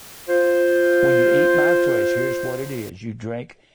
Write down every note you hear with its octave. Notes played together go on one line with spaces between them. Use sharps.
F4 C5